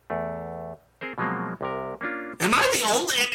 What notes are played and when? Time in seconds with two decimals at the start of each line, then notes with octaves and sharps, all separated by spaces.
0.10 E2 A3
1.01 C4 G#4 A#4 C5
1.18 B2 F3 F#3 G#3 A#3 C4
1.61 C2 C3 A#4
2.01 A#3 C#4 D4 F4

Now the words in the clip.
Am I the only?